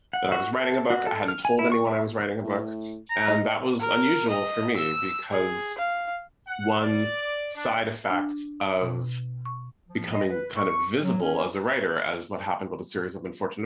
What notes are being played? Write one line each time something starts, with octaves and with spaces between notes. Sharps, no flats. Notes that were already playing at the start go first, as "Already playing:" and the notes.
F#5
F#4
A4
F#4
A4
F6
G#5
E4
C#6
E5
A2
A#5
G#2 D#5
A#4
D#5
E6
G#4
F5
F#5
D5
D4
D4
B2
C#6
F3
D#5
B4
C#6
F#3
C#4